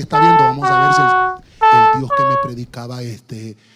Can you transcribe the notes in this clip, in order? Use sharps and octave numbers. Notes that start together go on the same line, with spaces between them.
A4
F#4
A4
C#5